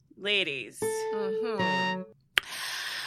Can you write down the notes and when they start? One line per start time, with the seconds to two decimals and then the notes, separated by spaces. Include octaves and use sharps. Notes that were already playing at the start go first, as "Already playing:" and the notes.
0.82 A4
1.59 F#3 A#5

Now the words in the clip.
ladies, Mm-hmm.